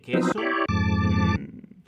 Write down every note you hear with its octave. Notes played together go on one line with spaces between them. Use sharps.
F3 F#3 B3 C4 D#4
E4 G4 C#5 D5
F2 G#2 A5 D6